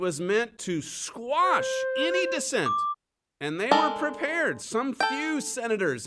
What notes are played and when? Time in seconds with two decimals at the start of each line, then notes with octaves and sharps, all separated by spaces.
1.41 C5
2.66 D6
3.71 G#3 D4 A4 A#4
5.00 A4 G5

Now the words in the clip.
was meant to squash any dissent. And they were prepared. Some few senators